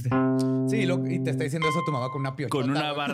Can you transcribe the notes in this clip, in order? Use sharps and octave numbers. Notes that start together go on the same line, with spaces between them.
C3
C6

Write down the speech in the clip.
Sí, lo- y te está diciendo eso tu mamá con una piocha. Con una barba.